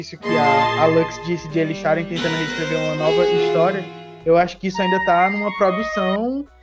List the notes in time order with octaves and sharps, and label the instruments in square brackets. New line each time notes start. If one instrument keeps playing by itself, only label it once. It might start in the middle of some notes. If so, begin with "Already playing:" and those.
[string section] A#2 C6 [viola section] G#4 D#5 A5
[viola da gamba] G3
B3 A#4 B4
C5
F#4 G#4
E3 F4
[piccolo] A#5
A#5
C7
C#6
D#5
D#5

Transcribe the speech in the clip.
isso que a, a Lux disse de eles estarem tentando reescrever uma nova história, eu acho que isso ainda tá numa produção.